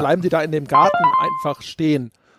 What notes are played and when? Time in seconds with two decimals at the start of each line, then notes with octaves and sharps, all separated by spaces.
0.74 C6
0.84 D5
0.94 F5
1.04 B5
1.13 C6